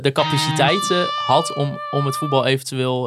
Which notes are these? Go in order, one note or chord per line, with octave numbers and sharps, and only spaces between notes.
D#3
D5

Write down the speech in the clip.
de capaciteit eh, had om, om het voetbal eventueel,